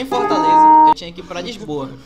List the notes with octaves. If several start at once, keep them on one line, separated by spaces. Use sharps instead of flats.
G#4
A4
G#4
D#4